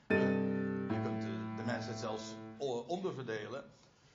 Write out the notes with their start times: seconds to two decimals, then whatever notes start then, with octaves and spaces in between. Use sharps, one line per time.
0.10 G2 C3 A4 D#5 A6 D#7
0.90 A2